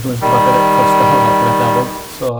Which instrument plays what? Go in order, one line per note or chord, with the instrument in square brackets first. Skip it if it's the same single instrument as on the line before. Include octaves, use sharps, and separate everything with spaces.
[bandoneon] D#3 G3